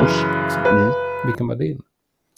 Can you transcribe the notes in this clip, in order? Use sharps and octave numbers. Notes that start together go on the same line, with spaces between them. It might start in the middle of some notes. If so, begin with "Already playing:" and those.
Already playing: F#2 C#3 E3 B4
B4